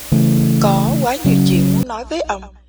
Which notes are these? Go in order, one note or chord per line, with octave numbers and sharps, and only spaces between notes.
C#3 E3 A3
C#3 F#3 C#4